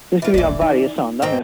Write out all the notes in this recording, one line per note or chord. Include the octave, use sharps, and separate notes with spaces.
E3 F4
D#1 A1 E3 D5
D#4
G#2 C4 G5